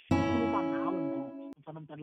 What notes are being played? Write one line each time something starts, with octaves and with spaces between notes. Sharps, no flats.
C#4 E4